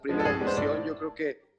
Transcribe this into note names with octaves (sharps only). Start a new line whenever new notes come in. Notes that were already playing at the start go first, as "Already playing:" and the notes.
F3 G#3 B3
A4
A2 G#4
G#3 B3 D4
C5
A2 D5